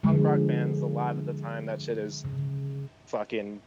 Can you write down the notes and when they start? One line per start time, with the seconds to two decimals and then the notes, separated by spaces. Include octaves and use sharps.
0.03 D3 F3 G#3
2.25 C#3